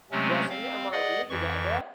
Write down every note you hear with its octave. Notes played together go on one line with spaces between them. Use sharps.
C3 F#3 G#3 A3 C4 C#4
C4 F5
G#4 D5 D#5 F#5
F2 E3 C#6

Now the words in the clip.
bahwasanya amalan ini tidak ada